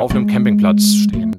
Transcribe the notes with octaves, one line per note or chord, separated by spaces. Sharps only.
G#3
A3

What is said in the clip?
auf einem Campingplatz stehen.